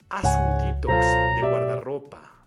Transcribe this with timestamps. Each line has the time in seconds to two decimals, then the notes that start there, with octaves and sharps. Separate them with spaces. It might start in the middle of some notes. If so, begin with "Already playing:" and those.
0.23 C#2 G#2 C#3 C#5 F#5 G#5
0.88 B2 F#3 F4 A4 C5 A#5
1.42 G4 D5 E5